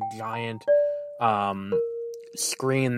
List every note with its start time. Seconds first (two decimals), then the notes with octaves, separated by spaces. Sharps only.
0.01 G5
0.33 A#5
0.68 D5
1.72 A#4